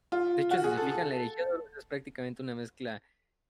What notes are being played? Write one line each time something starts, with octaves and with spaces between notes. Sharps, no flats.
F4
F#4
G#4
A4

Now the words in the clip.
De hecho, si se fijan, la herejía es prácticamente una mezcla.